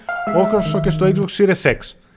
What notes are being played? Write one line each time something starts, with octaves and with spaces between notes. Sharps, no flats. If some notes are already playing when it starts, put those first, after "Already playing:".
F5
G#3 E5
D#3
D#3